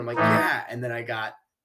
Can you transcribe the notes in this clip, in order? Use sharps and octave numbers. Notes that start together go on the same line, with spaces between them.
A2 E3 A3 D#4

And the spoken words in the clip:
I'm like, yeah, and then I got